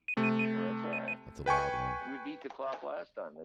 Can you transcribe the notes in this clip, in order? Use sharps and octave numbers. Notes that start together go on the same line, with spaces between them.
C3 A3
B4 G5 G#5 C#6